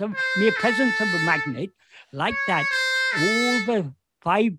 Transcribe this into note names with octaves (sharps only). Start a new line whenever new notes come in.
C5
A4
C#5
C5
A4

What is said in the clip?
of mere presence of a magnet like that all the five